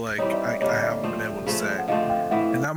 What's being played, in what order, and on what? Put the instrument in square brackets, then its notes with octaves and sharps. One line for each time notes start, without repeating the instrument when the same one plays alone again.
[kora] E3 G3 C4 D#4 [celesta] C#5 D#5
[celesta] D5 E5
D5 E5
[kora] D3 G3 A#3 [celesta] C#5 D#5
[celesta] D5 E5
[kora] F3 A3 C4
C#3 F3 A3
[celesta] F#5
[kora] D3 F3 A3 C4 [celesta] D#5 F5
[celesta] F5 G5
[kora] A2 E3 A3 [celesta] E5 F#5